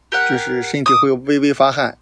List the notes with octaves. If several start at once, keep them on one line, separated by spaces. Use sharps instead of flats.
G4 A#4 F#5
D6 D#6